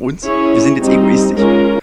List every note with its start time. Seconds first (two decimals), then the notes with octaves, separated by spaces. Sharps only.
0.24 C#4 E4 G#4 C#5
0.79 G3 C4 D#4
1.35 G#3 C#4 F4 A#4